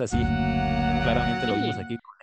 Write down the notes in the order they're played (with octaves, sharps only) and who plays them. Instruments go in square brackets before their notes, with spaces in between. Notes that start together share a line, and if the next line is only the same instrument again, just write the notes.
[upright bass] F#1 D2 [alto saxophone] F#3 [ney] A#3 [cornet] F#5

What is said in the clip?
así. Claramente lo vimos aquí con